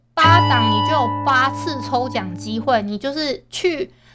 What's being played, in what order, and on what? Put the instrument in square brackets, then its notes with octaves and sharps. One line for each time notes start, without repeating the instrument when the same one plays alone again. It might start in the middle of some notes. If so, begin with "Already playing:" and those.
[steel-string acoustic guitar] G#2 D4 [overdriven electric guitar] B5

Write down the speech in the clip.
八档你就有八次抽奖机会。你就是去